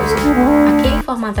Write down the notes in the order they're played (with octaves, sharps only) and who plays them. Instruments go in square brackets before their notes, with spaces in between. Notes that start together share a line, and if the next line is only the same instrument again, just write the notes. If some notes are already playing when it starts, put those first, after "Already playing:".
Already playing: [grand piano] D2
[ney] A4
D4
B3
D4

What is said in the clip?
eu sou... Aquele formato